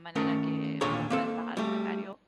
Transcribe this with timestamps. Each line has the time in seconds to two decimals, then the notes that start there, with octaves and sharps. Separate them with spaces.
0.15 D#3 A3 C#4 A#4
0.81 D#2 A#2 D3 A4 C#5 A#5
1.10 A#3 C4 A4
1.57 G3 A3